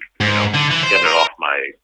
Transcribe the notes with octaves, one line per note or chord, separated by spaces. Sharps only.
G#2
D3
E3
C5
A#4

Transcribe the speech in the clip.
you know get it off my